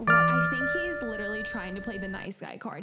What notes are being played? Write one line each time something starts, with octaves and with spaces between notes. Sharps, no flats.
E3 D5 D6 F6 A6
D5